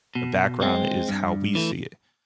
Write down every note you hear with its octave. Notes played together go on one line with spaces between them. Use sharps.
B2
G#3 C4
G2
E3 A3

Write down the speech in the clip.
the background is how we see it.